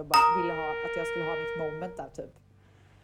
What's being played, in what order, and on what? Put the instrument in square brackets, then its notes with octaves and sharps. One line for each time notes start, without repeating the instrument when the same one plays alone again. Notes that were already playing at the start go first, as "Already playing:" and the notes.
[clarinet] A#4 [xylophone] A#5 [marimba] D#6